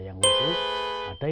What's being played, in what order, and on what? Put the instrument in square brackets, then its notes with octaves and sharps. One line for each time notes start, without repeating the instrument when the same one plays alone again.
[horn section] A3 G#4 B4 [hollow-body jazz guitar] C5 [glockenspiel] G7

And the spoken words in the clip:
yang khusus. Ada